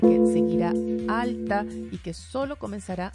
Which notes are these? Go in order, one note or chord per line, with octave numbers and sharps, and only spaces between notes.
A3 F4 B4